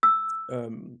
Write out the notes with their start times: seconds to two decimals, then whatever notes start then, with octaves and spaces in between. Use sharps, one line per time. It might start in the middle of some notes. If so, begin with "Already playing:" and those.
0.03 E6